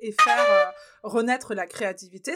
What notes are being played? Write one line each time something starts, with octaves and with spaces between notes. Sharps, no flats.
D#6
G#5
D5